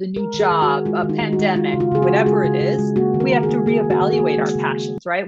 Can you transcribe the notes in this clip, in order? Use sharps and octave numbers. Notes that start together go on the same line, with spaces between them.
G#3 A#4
D#3
G#4
D#3
F#4
G#3
G#3 F4
D#3
D#4
D#3
F#4
G#3
G#3 F4
C#3
F4
C#3 G#4
F#4
G#3
G#3 G#4
C#3
C#3
G#3
A#3 F#4
D#3
A#4
D#3
G#4
A#3
A#3 G#4
D#3
F#4
D#3
G#4
A#3
G#3
C#3
C#3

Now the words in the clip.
a new job, a pandemic, whatever it is, we have to reevaluate our passions, right?